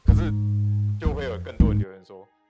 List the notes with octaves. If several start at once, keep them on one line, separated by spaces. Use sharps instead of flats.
G#2
F2
G#2